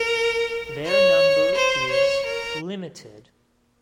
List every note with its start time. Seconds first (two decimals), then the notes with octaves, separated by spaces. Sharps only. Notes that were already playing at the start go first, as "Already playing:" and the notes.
Already playing: A#4
0.86 C#5
1.55 C5
1.91 C#5
2.26 A#4